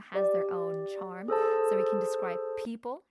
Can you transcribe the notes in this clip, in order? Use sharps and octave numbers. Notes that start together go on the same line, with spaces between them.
G4 D5
G#4 A4 C5 A5